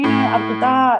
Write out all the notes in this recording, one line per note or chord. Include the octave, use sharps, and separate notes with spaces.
A2